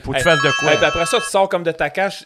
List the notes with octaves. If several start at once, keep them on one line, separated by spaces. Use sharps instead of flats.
G#6
E6
C#6
E7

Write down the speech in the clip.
Faut que tu fasses de quoi? hey, puis après ça, tu sors comme de ta cache.